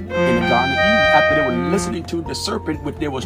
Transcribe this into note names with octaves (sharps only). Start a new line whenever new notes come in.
F3 C5
G5
D#5
F3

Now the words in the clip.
in the Garden of Eden, after they were listening to the serpent, which they was